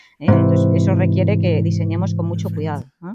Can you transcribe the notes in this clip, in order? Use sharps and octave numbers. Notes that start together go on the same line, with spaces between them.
G#2 C3 E3